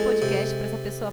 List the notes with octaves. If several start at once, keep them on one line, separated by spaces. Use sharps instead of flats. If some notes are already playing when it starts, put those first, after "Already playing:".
Already playing: F2 G#3 A4
C3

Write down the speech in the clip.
podcast para essa pessoa